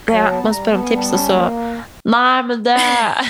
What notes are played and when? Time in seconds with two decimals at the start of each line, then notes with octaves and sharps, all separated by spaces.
0.10 F#3 G#5
0.25 A#5
0.31 B3 A5
0.50 G3 A#5
0.71 B3 A5
0.84 G#5
0.91 G3
0.97 A5
1.11 C#4
1.31 A#3